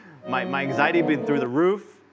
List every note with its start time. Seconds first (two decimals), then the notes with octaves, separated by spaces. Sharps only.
0.23 F#3 D#5
0.63 A2 C#4 E4 F4 D#5
0.91 D3 D#3 F#3 B3 C#4 D#4
1.15 A3 A#3